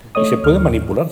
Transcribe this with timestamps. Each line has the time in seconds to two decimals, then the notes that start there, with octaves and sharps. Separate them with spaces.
0.15 A3 C#5 D#5 D#6
0.44 D2 F6
0.67 D#2 G#2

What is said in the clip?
¿Y se puede manipular?